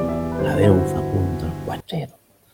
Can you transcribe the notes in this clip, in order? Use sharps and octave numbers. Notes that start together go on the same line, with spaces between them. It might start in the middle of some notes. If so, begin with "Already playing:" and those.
Already playing: E2 C3 E3 D5
E5
B4
G2 D3 C5
C5
E4
F#4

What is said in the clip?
a ver a un Facundo, al cuachero,